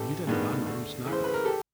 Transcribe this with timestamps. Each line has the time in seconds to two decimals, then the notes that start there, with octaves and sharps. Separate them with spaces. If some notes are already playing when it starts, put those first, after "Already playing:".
Already playing: A1 G4 A4
0.27 G2 D#3 G#3 B3
0.66 D2
1.05 C#3 E3
1.13 C5
1.24 B4
1.34 A#4
1.45 G4 A4